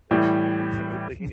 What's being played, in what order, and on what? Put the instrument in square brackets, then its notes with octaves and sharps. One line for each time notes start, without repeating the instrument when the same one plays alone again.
[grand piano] A2 E3 G3